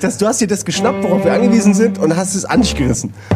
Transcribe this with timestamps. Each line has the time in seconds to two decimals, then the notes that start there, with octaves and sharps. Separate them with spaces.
0.74 G3
2.55 D2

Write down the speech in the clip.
Dass du hast dir das geschnappt, worauf wir angewiesen sind und hast es an dich gerissen.